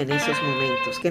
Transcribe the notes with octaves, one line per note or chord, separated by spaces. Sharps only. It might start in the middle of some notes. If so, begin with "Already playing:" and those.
D4
A#3
C5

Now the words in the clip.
en esos momentos, qué